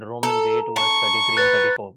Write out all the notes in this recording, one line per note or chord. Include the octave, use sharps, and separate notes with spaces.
A4 A#5
A5 C#6
B4 F#6 A6